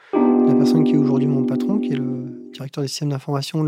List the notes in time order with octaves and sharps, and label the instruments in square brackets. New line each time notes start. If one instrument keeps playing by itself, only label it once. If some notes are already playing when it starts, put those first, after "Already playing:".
[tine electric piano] B3 D4 D#4 F4 G4